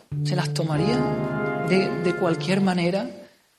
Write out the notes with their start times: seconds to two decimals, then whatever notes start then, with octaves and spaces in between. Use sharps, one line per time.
0.12 D3
0.74 D#2 C3 G#3 D4 F4 G#4
2.21 D3